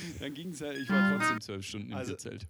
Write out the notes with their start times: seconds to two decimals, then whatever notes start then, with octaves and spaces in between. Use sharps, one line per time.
0.75 G#6
0.89 G3 F4
1.20 D#4 D#6